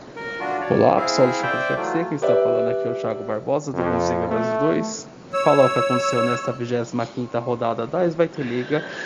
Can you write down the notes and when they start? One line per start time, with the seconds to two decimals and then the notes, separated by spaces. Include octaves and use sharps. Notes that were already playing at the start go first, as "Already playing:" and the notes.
0.16 A#4
0.40 D4 F4 F#4
0.61 C#5 D5
0.97 C4 E4 G#4 E5 F5
1.43 C5 D5 E5 G5
1.76 E3 F#3 A3 F4
2.22 G4 B4 D5 E5
3.74 F2
4.28 A3
5.33 C#5 E6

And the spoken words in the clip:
Olá, pessoal do Chocolate FC, quem está falando aqui é o Thiago Barbosa, do Bundesliga Brasil 2. Falar o que aconteceu nesta 25ª rodada da Zweite Liga,